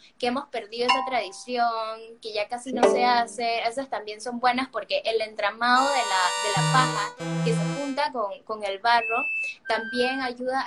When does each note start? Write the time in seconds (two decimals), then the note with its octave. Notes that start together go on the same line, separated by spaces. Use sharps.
0.89 G5 B5 C6
2.83 G3 A3 D4
5.76 B4 D5 A#5
6.56 D#3
7.20 E3 C4
9.01 E7
9.65 G6